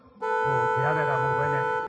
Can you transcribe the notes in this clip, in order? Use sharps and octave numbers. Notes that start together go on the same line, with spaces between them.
A4 B4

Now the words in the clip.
ဟိုဘုရားဘက်ကမဟုတ်ပဲနဲ့